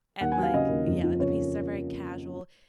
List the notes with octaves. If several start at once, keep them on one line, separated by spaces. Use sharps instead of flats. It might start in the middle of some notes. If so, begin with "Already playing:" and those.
D#2 F#5
G#5
F#3
F5
C#3 D#5
D#2
F2
F3
C#3 C#5